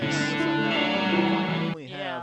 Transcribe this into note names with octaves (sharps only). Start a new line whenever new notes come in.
A2 D3
A2
E4
A3
E3
F#3 D4
G3
E3
A3
E3 G3